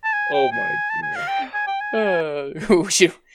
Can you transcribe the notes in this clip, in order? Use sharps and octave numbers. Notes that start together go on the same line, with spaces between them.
A5
G#5
G5
G#5
A5
G#5
F5
G5
G#5
G5
G#5
G#5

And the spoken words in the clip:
Oh my. Yeah. Uh, should